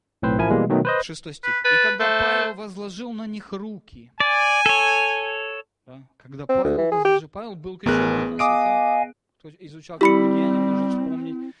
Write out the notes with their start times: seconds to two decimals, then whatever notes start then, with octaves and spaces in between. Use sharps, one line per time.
0.22 B1 A2 C4 B4 C5
0.38 A1 F3 E4 A#4 G#5
0.50 B2 E3 G3 G#3 A#3
0.69 B2 D#3 F#3 A3
0.85 B4 C5 D#5
1.44 B4
1.64 B4 A5
2.00 A3 C5
4.20 D5 G#5
4.66 A4 C#5
6.49 C4
6.65 D2
6.78 E3
6.92 G#4
7.05 G4
7.86 A1 B3 G#4 A#4 F#6
8.39 D#5 F5 G#5 D6 D#6 D7
10.01 G3 C4 E4 G4 B5 C#7